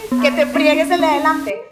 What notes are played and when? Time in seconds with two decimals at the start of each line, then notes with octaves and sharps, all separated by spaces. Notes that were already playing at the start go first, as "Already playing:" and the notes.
0.12 B3
0.56 C#4
1.00 C#4